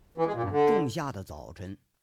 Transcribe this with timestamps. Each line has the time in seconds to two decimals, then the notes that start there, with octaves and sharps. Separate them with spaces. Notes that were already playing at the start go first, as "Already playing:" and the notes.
0.18 E3
0.26 G#3
0.35 A#2
0.43 G2
0.51 D3